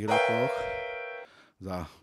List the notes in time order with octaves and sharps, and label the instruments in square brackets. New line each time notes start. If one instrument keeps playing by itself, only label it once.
[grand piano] A#4 B4 C#5 E5 F5 G5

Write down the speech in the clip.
rokoch za